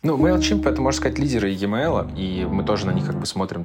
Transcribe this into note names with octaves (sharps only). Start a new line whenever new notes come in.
D2 D#4
G1 D2
D2 A3 B3
B2 D3 F3 G3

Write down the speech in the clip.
Ну, MailChimp— это, можно сказать, лидеры e-mail, и мы тоже на них как бы смотрим,